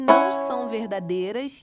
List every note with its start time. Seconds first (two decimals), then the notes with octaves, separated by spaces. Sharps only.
0.08 C#4 E4 C#5 F#5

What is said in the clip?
não são verdadeiras